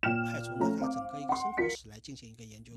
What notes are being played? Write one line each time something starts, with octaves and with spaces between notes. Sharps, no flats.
A#2 G5 F6 E7
F3 A3 C#4 A#5
C4 F5 D6
F#5 C6
F4 A#4 B6 C#7